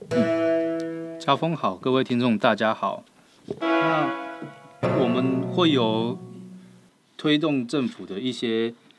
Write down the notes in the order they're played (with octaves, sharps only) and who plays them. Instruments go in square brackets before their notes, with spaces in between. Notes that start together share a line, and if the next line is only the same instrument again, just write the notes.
[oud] E3
[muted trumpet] C#4 [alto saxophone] E4 [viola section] B4 F5
[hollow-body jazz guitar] B2 F3 F#3 A3